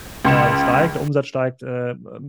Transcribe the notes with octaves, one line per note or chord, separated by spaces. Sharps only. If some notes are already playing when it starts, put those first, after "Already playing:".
C#2 C6 C#7 E7